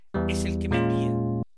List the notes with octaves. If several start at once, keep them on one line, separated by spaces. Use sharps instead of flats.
E2 E3 G3
A#2 G#3 C#4 F4